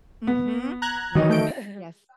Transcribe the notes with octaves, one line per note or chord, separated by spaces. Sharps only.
B3
A#5 F#6 G#6
D#3 E3 F#3 D#4
A3 G6 D7